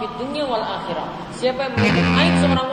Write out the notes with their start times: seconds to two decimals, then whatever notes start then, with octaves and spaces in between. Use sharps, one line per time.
1.77 G#2
1.83 G#3
1.89 E2
1.95 F3
2.01 F2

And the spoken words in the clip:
fid dunya wal akhirah. Siapa yang menutup aib seorang